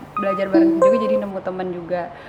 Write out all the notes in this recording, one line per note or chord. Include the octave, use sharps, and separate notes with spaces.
D#6
E4
C5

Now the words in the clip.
belajar bareng itu juga jadi nemu teman juga.